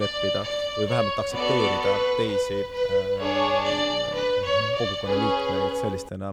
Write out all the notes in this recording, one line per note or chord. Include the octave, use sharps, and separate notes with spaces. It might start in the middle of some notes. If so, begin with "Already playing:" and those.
Already playing: D5
D5
C#5
B3 F#4 A4 D5
B4
B4
B4
D4 G#4 C#5
D5
B4
C#5
D5
C#4 G#4 B4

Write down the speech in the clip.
leppida või vähemalt aktsepteerida teisi äh, mm -hmm. kogukonna liikmeid sellistena,